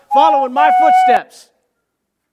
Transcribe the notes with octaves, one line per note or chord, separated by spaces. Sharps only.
G#5
F#5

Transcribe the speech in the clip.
Following my footsteps.